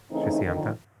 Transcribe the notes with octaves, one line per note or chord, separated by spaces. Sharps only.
C#3 E3 A3 C4 D#4
F2 D3 D#3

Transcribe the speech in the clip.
שסיימת?